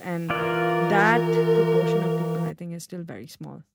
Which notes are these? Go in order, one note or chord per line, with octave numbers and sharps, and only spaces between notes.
E3 F4 A#4 D5